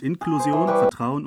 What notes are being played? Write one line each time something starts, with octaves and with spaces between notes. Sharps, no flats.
G#4
C5
E3 C6
G3 B4 C#6 D6